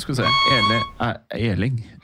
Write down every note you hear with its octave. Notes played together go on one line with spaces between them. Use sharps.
C#6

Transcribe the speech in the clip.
Skal vi se. Ele, er, Erling